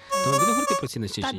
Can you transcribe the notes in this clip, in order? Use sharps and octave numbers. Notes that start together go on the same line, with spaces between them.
C#5
C#5
D5
C#5